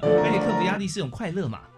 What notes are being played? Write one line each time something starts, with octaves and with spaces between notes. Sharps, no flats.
D3 F3 A3 D5
A#4
D5
A#4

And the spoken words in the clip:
而且克服压力是一种快乐嘛。